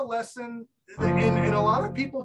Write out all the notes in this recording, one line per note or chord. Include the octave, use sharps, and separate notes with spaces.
F#1 F3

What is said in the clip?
lesson and and a lot of people